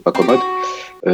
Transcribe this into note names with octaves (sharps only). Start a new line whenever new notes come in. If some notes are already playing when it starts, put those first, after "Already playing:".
C4
G4
F#4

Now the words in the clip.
pas commode,